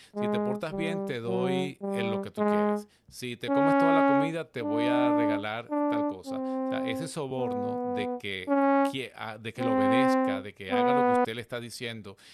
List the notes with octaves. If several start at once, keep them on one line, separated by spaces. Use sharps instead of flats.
G#3
G3
F#3
G3
G#3
C#4
D4
D4
C4
B3
C#4
C4
B3